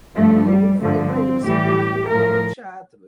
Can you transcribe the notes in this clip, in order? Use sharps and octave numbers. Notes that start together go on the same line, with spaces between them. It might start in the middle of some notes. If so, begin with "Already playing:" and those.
G2 F3 A3
G3
G2 D3 F3 A3
C4
A2 E3 G3 G4
A2 F3 A#4